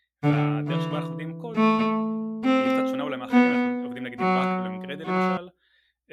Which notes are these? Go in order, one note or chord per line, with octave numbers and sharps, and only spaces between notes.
D3
E3
A3
C4
B3
F#3
F#3